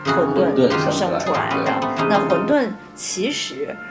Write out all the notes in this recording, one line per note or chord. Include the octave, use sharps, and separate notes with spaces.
F2 C#3 E3 F#4 G#4
F#2 D#3 F4 G4
G#4
A2 E3 F4 G4
B3 C#4
A#3 C4
A3 B3
E2 C3 E3 C#4 D#4
D#4 F4
D#4 F4